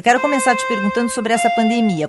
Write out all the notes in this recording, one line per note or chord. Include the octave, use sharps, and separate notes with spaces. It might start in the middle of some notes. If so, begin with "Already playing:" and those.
C5
F5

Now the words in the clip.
Eu quero começar te perguntando sobre essa pandemia.